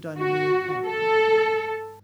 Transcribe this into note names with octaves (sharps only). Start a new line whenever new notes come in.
F#4
A4